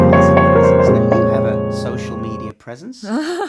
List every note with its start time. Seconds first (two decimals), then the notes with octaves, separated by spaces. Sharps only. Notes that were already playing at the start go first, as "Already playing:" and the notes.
Already playing: F2 C#3 G3 A#3 C5
0.13 C#5
0.37 C#5
0.46 C5
0.55 A#4
0.63 C5
0.79 C5
0.87 A#2 G#3 C4 C#5
1.12 C#5